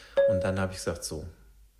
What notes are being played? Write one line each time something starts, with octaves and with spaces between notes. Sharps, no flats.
C#5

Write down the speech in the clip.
Und dann habe ich gesagt, so,